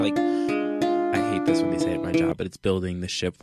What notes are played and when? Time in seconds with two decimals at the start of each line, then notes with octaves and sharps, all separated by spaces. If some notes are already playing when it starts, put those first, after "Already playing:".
Already playing: D4
0.16 F4
0.49 G#3
0.82 F4
1.15 D4
1.48 E3
1.81 E3
2.14 E3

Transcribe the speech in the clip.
like I hate this when they say it at my job, but it's building the ship